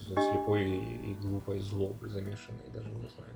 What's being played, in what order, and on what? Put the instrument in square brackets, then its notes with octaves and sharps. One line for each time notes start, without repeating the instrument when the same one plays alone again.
[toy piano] D4 G4 D#5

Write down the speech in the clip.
слепой и глупой злобы замешанной, даже не знаю.